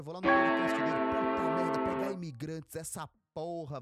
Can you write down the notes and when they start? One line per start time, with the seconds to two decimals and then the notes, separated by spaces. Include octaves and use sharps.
0.25 C3 A3 E4 C#5 G5 C#6 G#6